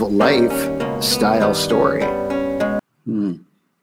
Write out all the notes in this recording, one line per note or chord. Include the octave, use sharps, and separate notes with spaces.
D#2 D#3 G3 A#3 C#4
C#4
C#2 B2 A#3
B3
G2 D#3 G3 B3
C#4
G2 G3 B3
C#4
B2 G#3